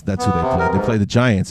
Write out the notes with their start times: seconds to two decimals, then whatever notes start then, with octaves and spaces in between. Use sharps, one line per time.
0.18 B3
0.41 C3
0.59 A#4
0.72 G#2